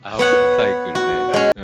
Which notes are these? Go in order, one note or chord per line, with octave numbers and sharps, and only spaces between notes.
B3 C#5 F#5
F#4
G#3 C#4